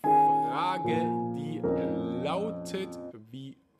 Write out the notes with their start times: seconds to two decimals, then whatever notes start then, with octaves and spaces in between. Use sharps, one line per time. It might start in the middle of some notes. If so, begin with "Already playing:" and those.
0.04 D#3 C#4 F4 G#4 G#5
0.84 A#2 F3 A#3 F4
1.63 F2 F3 C#4 A#4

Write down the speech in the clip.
Frage, die lautet wie